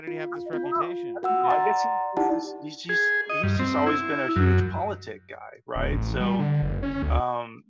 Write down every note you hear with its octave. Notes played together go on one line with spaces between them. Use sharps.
F4
F4
F#4 F#5 E6
D5 F#5 A#5 C6 A6
D#4 E4 G4 D5 F#5 A5
G#4
D#5
G2
C4
E4
F#2
D1
A1
G3
D3
F#1
C#4
D2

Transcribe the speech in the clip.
did he have this I reputation? I, yeah. I, guess he, he's, he's just he's just always been a huge politic guy, right? So um,